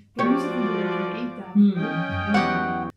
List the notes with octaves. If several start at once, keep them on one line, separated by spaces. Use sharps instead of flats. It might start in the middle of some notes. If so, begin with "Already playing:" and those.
F3 F#4 G4 C#5 D5
C#4 D#5 G5
E2 F#3 G4 F#5